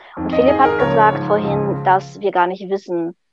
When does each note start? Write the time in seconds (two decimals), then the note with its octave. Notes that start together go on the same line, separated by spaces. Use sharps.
0.17 F2 D#3
0.33 D#5
0.48 G#2 D#3 G#4
0.65 A#4
0.80 C#2 C#3 F3 C#5
1.13 G#2 F3
1.43 C#2 C#3 F3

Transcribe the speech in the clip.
Und Philipp hat gesagt vorhin, dass wir gar nicht wissen,